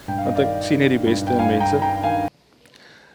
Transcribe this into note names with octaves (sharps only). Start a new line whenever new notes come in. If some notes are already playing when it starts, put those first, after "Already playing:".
G2 G5
F5
D#5
D5 F5
D#3
D#3
G2
G5
G2 F5 G#5
G5 A#5
D#3
G5 A#5
D#3 F5 G#5